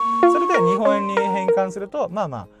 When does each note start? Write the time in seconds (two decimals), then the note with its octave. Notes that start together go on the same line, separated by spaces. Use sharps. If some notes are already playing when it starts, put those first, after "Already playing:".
Already playing: A#3 C#6
0.23 F4
0.54 A#4
0.85 C#4 C6
1.17 A#4 A#5
1.48 A#4